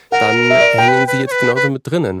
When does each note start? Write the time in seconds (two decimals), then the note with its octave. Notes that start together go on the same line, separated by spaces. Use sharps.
0.11 A#4 F#5
0.50 E5
0.60 D5
0.78 G5
0.88 B4
1.07 B4
1.26 C#5
1.31 B4
1.55 B4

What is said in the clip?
dann hängen sie jetzt genauso mit drinnen.